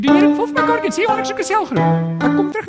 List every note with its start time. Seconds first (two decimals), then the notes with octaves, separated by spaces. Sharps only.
0.07 D4
0.57 D#4
1.08 C4
1.76 E3
2.21 D4